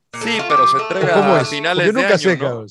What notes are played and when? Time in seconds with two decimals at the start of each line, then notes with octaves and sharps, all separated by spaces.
0.14 A#2
0.21 A4
0.35 A3 F4
0.50 G4
0.57 F3
0.79 A3 A4
1.01 D3
1.22 A3
1.44 A3